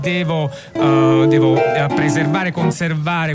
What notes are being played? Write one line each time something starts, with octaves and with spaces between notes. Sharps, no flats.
C#5
E4 A4
A#4 C5 E5 F5 G5
G3 C#4 D4 E4 F4
G3 A#3 F#4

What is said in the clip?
devo, uh, devo uh, preservare, conservare